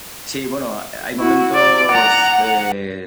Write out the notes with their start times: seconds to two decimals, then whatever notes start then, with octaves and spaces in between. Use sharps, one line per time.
1.19 E4 F#4
1.55 D5
1.91 F#5 A#5
2.32 F#5